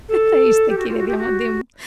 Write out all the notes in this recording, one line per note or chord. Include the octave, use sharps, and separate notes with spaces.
A4
G4
F#4
F4
F#4
G4
F#4